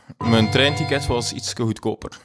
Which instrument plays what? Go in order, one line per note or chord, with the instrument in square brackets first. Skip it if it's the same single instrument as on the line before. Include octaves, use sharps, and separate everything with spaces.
[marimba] G2 D#6 [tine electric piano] B2 D3 [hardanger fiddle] B3 F5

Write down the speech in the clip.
mijn treinticket was iets goedkoper.